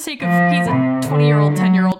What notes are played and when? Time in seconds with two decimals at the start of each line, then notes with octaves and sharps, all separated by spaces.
0.22 F3
0.69 C3
1.07 D3
1.51 F#3